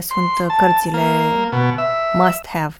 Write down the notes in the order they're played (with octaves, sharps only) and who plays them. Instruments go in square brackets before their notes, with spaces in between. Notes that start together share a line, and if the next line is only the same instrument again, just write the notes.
[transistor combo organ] C6
A5
A#3
B2
E5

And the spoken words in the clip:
sunt cărțile must-have